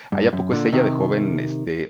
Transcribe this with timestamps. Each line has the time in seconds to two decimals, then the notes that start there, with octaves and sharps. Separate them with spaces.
0.12 G2
0.33 F#2
0.52 A#2 D3
0.72 C3 D#3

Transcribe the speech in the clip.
Allá poco es ella de joven, este,